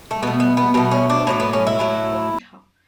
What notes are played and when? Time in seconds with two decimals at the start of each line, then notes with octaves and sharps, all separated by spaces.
0.11 A3
0.23 B2 A3 B3
0.40 B3
0.57 B3
0.74 B2 A3 B3
0.91 C#4
1.10 D4
1.27 A2 F#3 A3 C#4
1.40 B3
1.53 C#4
1.67 E4
1.79 A2 F#3 A3